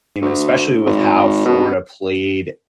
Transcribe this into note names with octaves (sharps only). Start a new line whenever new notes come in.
D2
G#1
B2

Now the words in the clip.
team, and especially with how Florida played